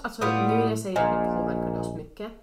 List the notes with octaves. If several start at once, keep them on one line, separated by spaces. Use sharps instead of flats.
A2 G3 B3 F4 D#6
A#1 A#2 D#5 G#5